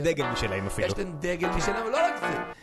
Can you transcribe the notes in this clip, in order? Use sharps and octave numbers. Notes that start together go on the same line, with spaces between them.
E3 F#3 D4
E2 B2 E3 B4
G3 A#3 F4
B3 D4 D5 F5
A#1 F3 D4 F#5 G#5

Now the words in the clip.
דגל משלהם אפילו. יש להם דגל משלהם, אבל לא רק זה.